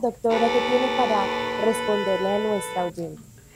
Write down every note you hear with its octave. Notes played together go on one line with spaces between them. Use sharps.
D#2 A4 B4